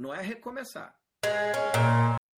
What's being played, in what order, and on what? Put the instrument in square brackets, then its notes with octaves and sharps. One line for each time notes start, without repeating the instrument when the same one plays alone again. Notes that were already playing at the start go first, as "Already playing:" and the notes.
[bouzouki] G#3
C#4
A#2